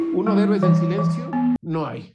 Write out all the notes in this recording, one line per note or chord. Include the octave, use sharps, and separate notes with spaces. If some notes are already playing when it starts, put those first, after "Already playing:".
Already playing: E4
G3
E3
E3
B3